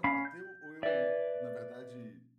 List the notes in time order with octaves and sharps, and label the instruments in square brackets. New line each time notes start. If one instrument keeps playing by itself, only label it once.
[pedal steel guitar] C#4 F5 B5
G6
[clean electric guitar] B4 E5 [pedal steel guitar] D5